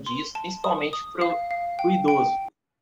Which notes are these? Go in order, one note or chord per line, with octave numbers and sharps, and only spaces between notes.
C6
A5
D#6
D#6
F5
F5
G5
G5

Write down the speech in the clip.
disso, principalmente para o idoso